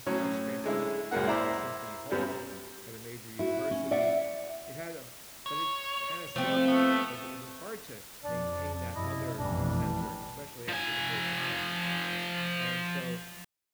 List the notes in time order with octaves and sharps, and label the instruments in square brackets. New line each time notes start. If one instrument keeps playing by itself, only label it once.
[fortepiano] A2 F#3 C#4
D3 G#3 E4
C#2 F#2 G#3 A#3 F#5
E4 C5 D5 A#5 B5
F#2 G3 B3
[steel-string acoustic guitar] E4 F#4
C#4
D5 E5 F#5
[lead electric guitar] C#5
[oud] F3 C4 [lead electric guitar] A3
[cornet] A3 [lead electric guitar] B3
[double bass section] F2 [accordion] D4 D5
[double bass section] F#2 C3 [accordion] E4 D#5
[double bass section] A1 F2 B2 [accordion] E3 G3 D4
[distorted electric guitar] F3 G#5